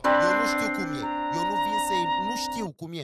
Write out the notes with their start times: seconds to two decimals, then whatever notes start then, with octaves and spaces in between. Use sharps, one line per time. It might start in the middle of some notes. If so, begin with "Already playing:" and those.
0.04 C4 D4 B4 B5
0.29 C7
1.02 A#5